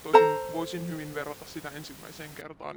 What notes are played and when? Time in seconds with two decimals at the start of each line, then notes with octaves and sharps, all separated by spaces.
0.13 A4 C5 A#5